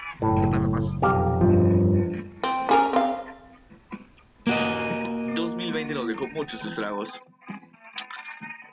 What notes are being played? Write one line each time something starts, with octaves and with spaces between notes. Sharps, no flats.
F#1 F#2 A2
B1 F2 A#2 G4 F5
G2 F3
C4
C#4 G#4 A#4
C4 F5
A#3 F#4 D#5